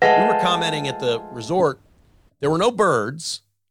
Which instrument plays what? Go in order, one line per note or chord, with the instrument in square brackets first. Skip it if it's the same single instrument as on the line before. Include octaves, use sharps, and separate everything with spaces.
[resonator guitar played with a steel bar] F3 G#3 A3 [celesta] B4 F#5 A#6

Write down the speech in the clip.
We were commenting at the resort. There were no birds,